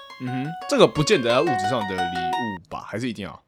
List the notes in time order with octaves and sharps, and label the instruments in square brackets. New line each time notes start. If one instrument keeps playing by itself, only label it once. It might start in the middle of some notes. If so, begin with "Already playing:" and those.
Already playing: [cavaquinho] C#5
C6
F#5
F#5
C#5
C6
C#5
C5
C5
F#4
F#5
A#5
F#5
F#4
A#5